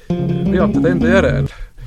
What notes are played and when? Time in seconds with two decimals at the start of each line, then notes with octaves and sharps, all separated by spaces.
0.10 F3
0.19 C#3
0.29 F3
0.46 C#2 G3
0.60 G#3
0.74 C#3 C#4
0.88 C4
1.01 D#2 A#3
1.29 C#3